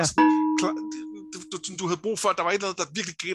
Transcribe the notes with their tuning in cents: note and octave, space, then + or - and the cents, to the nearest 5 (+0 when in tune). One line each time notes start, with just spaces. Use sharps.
D#4 +0 B5 -35